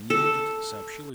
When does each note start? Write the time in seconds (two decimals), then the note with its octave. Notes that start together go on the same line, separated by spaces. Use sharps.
0.10 A4